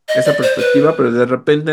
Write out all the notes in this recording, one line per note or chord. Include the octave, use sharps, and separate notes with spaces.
D#5
D5
C5
B4